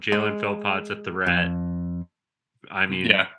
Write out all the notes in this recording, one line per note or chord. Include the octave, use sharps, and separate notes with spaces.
G#3
F2